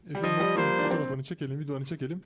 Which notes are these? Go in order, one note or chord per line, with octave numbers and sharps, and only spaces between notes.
G3
F3 D#5
G3
A#3 C5
D4
C4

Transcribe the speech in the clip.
E şu notların fotoğraflarını çekelim, videolarını çekelim.